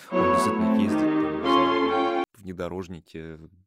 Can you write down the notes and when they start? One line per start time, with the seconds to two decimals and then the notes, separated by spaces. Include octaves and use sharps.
0.11 F#3 A3 B3 E4 C#5
0.56 A3 C4
0.87 D#3 D#4 G4
1.43 C#4 F4 A4 C6
1.88 C#4 F4 G5